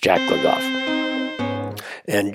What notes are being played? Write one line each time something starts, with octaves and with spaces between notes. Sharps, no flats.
C4 C5
D#4
G#2 B3 C#4